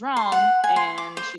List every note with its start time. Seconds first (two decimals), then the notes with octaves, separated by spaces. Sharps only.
0.17 C6
0.32 F#5
0.64 G#5
0.76 C6
0.98 D6
1.17 C5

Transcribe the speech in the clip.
wrong and she